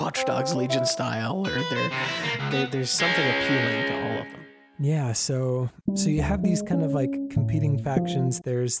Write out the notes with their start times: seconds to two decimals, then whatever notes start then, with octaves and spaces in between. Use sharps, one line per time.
0.17 C4
0.55 G3
0.69 E4
1.45 B4
1.58 B4
1.76 C5
1.91 C3
2.05 E4
2.24 A#3
2.39 C#2
2.51 B3
3.00 G#3 C#4
5.87 G3
6.17 D2
6.43 G#3
6.73 C#4
7.36 A2
7.96 F3